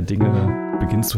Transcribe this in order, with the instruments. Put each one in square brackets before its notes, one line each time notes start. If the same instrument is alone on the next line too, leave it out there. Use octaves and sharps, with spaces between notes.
[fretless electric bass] B2 [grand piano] F#3
[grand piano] E4
F#3